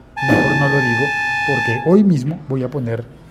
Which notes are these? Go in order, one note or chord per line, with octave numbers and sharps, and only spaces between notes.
G#5 A5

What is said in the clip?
mejor no lo digo porque hoy mismo voy a poner